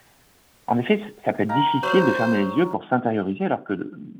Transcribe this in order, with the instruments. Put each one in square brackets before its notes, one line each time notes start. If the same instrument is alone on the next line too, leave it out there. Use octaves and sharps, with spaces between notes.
[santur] F5 G5 A#5
[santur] F#3 [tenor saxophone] C5